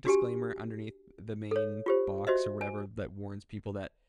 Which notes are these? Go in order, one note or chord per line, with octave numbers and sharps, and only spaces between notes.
D4 F#4 G4 G#5
A4 C#5
F4 G4 C5
F#4 C5 D#5 E5
G#5